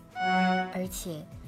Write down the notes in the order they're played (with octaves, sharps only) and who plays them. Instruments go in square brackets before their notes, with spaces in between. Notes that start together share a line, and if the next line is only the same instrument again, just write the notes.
[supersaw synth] F#3 [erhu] F#5